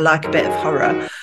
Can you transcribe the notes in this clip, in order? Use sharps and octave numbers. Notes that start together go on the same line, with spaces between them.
F#2 D#3 A#4
F#4
G#4
F#4
D#3 F#4